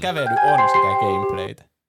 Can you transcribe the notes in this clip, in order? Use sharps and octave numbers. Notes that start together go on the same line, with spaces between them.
G4
F6
F5 G5 G6
G#5 G#6
G4
G5 G6
C5 C6 C7
G4 C6 C7
G5
G4
G4